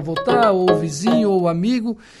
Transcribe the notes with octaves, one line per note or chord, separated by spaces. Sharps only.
C#5
C#3 F#3
B4
G#2 C#5
D#3 F#3